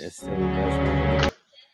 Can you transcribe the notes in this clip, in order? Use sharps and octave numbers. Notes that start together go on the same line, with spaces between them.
D2 C#3 F#3 C#4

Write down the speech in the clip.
That's still the best one, man.